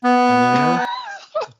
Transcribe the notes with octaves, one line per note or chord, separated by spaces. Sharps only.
B3